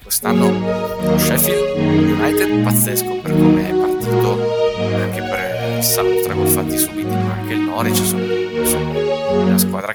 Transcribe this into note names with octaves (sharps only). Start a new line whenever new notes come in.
G#2 F#3 A#3 G#4 C#5
A#4 D#5
D#2 D#3 F#3 A#3 A#4 D#5
G#4 C#5
F#2 D#3 A#3 D#4 G#4
A#2 G#3
F#4
D#2 D#3 F#3 A#3 D#4
F#4
A#2 G#3 F#4 A#4
A#4 D#5
G#2 F#3 A#3
C#5 F#5
A#2 A#4 D#5
A#3
F#4 A#4
F#2 D#3 A#3 F#4
D#4
G#2 F#3 A#3 F#4
D#4
G#2 F#3 A#3 F#4
F#4 A#4
D#2 D#3 A#3 F#4 A#4
G#4 C#5
F#2 F#3 A#3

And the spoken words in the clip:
quest'anno lo Sheffield United pazzesco per come è partito anche per il saldo tra gol fatti e subiti, ma anche il Norwich sono insomma è una squadra